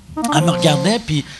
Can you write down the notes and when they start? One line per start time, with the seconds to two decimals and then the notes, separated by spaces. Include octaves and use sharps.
0.17 D#4
0.22 A#3
0.28 D4
0.34 D#4
0.40 F3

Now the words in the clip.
elle me regardait, puis,